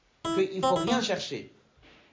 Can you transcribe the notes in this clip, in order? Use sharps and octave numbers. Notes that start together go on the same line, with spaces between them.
E4
C4
E4
A#3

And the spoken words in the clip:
qu'il faut rien chercher.